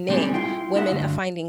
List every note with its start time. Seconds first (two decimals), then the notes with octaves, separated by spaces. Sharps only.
0.10 G3 C4 C#4 G4 G#4
0.34 E4 F4 G5
0.76 E4 D#5 E5 F#5
0.90 D2 G2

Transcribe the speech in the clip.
name Women of Finding